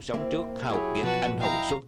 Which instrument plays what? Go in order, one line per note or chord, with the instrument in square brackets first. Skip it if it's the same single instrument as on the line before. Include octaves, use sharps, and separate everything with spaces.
[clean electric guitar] A#3 [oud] C4 E4
[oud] F#3 G4 [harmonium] E4 G#4 C#5
[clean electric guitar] B2 F3 [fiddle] F#4 B4 [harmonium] F#5 A5
[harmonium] E4 D#5 G5 [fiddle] F5 A#5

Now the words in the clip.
sống trước, Hào kiệt anh hùng xuất